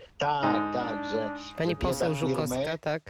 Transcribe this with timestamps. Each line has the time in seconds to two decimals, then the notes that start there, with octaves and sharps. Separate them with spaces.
0.43 G#2 D3 D#4
0.81 D4
1.78 C#3